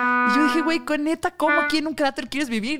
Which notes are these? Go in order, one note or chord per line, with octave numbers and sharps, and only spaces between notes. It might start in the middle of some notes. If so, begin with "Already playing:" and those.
Already playing: B3
D4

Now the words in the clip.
Y yo dije, güey, con neta, ¿cómo aquí en un cráter quieres vivir?